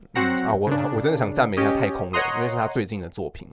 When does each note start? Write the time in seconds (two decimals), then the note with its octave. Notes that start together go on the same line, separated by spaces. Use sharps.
0.15 F#3 C4 F#4 F#5 A#5 C7
0.67 C#3 D4
1.57 C#4 G4 C#5 D#5
2.13 C#5 D#5 F#5 A#5 C6 D#6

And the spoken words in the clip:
嗯啊，我我真的想赞美一下太空人，因为是他最近的作品。